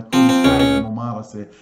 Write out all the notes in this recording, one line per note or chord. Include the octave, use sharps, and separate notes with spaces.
F3 C4
C4
C#2 C#4
C#4